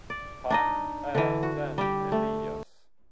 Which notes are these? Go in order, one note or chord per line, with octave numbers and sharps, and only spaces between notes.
D5
D4 D#4 D#5
D3 E3
F#4
G3 G4
A3